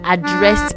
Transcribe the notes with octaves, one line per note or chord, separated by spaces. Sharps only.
D4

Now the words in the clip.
addressed